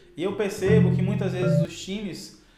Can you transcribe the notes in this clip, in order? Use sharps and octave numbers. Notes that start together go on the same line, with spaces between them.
F2 C3 F3
C#3 E3